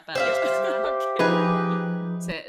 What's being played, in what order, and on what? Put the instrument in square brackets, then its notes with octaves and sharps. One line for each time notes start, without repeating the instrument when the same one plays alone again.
[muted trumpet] G4 [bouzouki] C5 E5 F5
[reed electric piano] F3 [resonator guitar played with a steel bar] D#4 G#4 B4